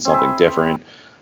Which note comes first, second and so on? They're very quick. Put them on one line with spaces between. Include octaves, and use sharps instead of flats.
C4 G#4 E5 B4